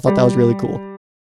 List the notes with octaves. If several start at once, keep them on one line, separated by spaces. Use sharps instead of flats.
G3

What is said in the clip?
thought that was really cool.